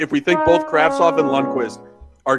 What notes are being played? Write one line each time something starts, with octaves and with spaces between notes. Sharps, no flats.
D#4
C#4
A#2 G#3 B3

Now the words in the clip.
If we think both Kravtsov and Lundkvist are